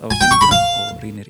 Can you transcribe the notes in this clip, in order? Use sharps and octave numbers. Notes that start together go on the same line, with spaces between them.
G#5
G5
C#6
B5
F5